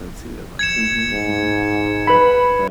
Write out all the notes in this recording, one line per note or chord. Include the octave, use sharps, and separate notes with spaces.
G#6 C#7 E7
G#2
B4 B5